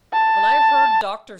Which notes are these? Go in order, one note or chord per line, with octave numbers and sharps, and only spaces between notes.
A5